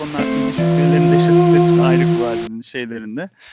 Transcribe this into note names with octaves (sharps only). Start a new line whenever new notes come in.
A3 C4 C5
E3 F4 D5